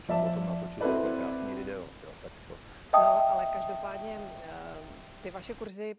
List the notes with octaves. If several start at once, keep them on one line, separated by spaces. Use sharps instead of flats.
F3 D5 E5 A5
C4 E4 F#4 A4 B4 D5
D#5 E5 G5 A5 D#6